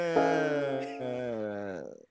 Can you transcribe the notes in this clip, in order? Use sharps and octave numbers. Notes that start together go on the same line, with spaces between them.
C#4 E4 A4 D#5 F5 G#5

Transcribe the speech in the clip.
Man.